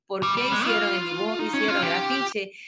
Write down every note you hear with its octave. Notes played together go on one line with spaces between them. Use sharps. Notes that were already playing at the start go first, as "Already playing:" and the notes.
G3
G3
G#3
F4
D#4
C#4
F4
G4